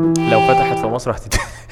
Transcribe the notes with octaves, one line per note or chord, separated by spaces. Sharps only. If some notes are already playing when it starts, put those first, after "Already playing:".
Already playing: E3
G4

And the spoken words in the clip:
لو فتحت في مصر هتت...